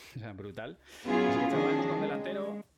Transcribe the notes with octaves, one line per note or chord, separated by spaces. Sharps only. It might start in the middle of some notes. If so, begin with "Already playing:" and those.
F#3 B3 C#4 E4 F4 G#4
D#3 F3 C#4 D4 G#4
G#3